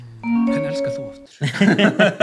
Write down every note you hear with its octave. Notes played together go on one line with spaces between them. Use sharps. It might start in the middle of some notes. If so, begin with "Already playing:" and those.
A#3
C#4
C#5